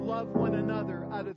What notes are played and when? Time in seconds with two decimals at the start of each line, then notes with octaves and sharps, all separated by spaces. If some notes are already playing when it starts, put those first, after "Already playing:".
Already playing: E2 C3 G3 C4
0.34 E2 C3 G3